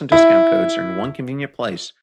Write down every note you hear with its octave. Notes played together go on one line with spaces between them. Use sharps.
E4